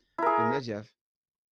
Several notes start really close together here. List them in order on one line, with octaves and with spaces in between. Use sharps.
E4 A#4 G#4